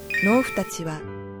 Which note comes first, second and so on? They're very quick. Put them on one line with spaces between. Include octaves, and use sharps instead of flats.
D#7 A#6 D7